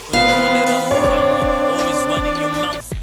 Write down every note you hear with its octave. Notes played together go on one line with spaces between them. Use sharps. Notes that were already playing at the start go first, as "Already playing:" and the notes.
B3 C4 F5
D4 C#5